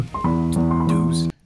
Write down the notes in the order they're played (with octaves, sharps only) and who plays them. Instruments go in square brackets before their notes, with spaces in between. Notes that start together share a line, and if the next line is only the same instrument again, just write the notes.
[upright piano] C6
E2 B5
E2
C6
B5
E2 C6